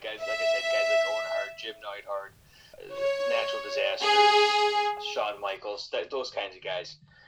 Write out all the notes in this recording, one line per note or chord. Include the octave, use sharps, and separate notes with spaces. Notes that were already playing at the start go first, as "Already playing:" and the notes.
E5
C#5
G#4